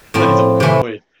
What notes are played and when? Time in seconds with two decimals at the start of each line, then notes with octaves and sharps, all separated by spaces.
0.14 A2 F3 C4
0.60 C3 E3 A3